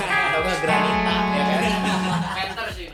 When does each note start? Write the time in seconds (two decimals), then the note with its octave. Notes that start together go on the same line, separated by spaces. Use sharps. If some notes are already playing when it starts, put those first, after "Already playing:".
0.10 G4 G#4
0.69 F#3 G#3 A3 G#5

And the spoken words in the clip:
atau nggak granita ya kan? Penter sih.